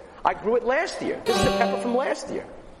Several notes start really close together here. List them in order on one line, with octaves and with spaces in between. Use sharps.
A#4 F#4 G4 G3 C#4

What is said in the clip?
I grew it last year. This is a pepper from last year.